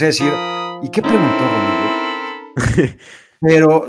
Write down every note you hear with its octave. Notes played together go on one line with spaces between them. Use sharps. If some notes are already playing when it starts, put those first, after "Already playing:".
F3 A#4 B5 D#6
C4 C#4 D#4 E4 A4 A#4 C5 B5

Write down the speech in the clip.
voy a decir, ¿y qué preguntó Ronnie, güey? Pero